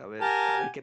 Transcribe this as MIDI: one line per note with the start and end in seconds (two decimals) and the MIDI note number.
0.21 0.68 67
0.21 0.57 70
0.21 0.68 78
0.21 0.68 80
0.21 0.57 81